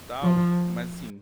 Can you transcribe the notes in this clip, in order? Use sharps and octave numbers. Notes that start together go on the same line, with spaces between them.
F3